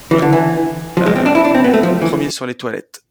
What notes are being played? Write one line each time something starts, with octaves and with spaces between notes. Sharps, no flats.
E3
D3
E3
F3
G#3
C4
D4
E4
D4
C4
B3
A3
F3
E3